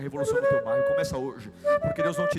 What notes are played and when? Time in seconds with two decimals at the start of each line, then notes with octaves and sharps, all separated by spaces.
0.17 C#5
0.26 A4
0.34 B4
0.42 C#5
0.66 C#5
1.65 D5
1.81 E5
1.98 D5
2.14 D5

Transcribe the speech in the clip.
revolução no teu bairro. Começa hoje. Porque Deus não te